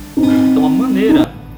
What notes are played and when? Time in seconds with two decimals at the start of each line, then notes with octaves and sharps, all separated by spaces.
0.17 C4 D#4
1.09 D#4